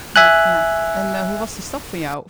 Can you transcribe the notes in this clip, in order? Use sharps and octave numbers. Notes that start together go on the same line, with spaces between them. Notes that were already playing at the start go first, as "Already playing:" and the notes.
E5 G#5 F#6